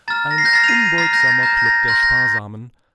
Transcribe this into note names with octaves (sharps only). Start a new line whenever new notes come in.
A#5 F6 A6
A#6
C7
G6 A#6
A#5 F6 A6 C7
F7
C7 D#7
A#5 F6 A6 C7
G6 A#6
A6
A#5 F6 G6
A#6
A6
C6 F6 G6 A#6
G6 A#6
A6